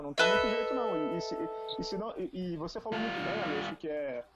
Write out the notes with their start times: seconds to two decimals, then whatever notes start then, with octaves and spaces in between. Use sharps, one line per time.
0.18 A4 B4 D#5 E5
2.92 G3 F4